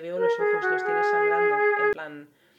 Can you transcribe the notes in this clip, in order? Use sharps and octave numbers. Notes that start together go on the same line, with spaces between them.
A#4
G#4
F#4
G#4